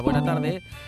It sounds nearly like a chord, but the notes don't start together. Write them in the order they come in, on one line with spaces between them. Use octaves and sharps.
D4 C4 B3 D3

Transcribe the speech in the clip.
buena tarde,